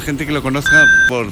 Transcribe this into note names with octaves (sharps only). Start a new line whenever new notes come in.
G6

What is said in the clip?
gente que lo conozca por,